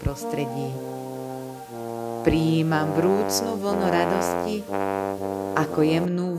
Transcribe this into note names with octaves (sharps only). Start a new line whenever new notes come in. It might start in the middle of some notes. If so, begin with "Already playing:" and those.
A#3
C3
A#2
G2
F2
G2
G2
F2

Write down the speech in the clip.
prostredí. Prijímam vrúcnú vlnu radosti ako jemnú